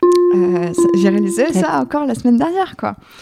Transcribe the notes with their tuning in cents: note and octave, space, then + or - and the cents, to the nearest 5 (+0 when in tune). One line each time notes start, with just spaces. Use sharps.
F4 +20
F4 -35